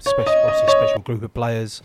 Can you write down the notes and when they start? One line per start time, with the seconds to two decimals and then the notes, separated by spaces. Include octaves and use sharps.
0.06 C#5
0.26 D#5
0.48 D#5
0.68 C#5